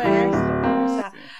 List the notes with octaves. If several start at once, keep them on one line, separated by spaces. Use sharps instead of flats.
E3 G3 G4
D1
A#3 C4